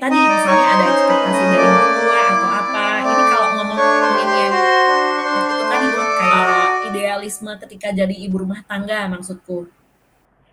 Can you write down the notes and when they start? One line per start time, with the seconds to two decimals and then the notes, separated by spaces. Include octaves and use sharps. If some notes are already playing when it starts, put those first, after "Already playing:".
0.10 D#4 D#5 D#6
0.29 D5 D6
0.47 D#4 C#5 C#6
0.66 C5 C6
0.84 C#4 C5 C6
1.08 B4 B5
1.21 A3
1.33 D#5 D#6
1.57 A#3 D5 D6
1.94 A#3
2.31 E4
2.68 C4
3.04 A3 D5 D6
3.41 A3
3.77 D4 C#5 C#6
4.02 C5 C6
4.14 G4
4.26 C5 C6
4.50 F#4 C5 C6
4.87 D4
5.18 C#6
5.23 D4 C5 C6
5.48 C5 C6
5.60 A3
5.73 D5 D6
5.97 A4 D5 D6
6.21 D#5 D#6
6.34 F#4
6.46 D5 D6